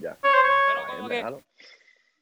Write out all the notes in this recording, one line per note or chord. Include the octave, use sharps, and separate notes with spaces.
C#5
C5
C#5